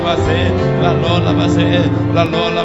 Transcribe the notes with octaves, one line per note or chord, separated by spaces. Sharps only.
F#2 G3
G2
F#2
F#3
C#3
F#3
A2 E3
D3
A2 D3
C#3
D3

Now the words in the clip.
base, la lola base, la lola